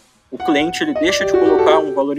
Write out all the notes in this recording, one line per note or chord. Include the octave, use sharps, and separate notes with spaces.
F#5
D#5
D5
G4
F#4
G4
A4
G4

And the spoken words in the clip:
o cliente ele deixa de colocar um valor